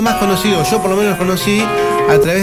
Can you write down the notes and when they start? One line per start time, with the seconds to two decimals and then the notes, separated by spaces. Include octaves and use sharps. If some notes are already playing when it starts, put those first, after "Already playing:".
0.06 F#3 D#4 F#4
0.25 D#3
0.45 C3
0.64 C3
0.82 G#3
1.02 F3
1.21 C3
1.40 C3
1.59 G#3 F4 G#4
1.78 F3
1.98 C#3